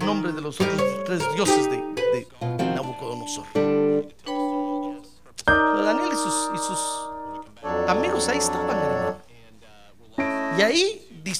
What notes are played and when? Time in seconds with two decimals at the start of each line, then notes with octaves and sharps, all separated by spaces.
0.01 D#3
0.60 G3 D#4 A#4
0.78 C#5
1.20 A#4
1.45 D#4 G4
1.97 B4
2.41 B2 F4
2.59 D#3 F3 C4 D#4 F#4 F5
2.83 D4
3.55 D3 G3 D4 A4
4.26 D4 B4 C#5 G5 B5
5.48 D#4 A#4 D5 G6
7.64 F2 F#3 D4 A4 C#5 D5
10.18 A3 C#4 E4 D#5 D7